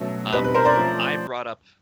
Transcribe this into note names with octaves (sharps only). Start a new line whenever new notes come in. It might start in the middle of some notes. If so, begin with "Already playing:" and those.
Already playing: B2 F#3 A3 C#4
B2 G3 C4 D#4 B4
B4
A#4 C5
C5 D5
F3 A3 C#4